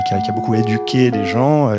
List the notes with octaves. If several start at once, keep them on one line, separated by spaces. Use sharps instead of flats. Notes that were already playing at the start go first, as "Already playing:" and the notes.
Already playing: F#5
A3
F4
G#4
F4
C4
A4 F5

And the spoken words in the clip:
qui, a, beaucoup éduqué des gens,